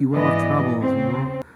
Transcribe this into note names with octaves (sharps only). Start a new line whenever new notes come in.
G#2 E3 B3 D5 D#5
C#3 C4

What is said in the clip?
you will have troubles, you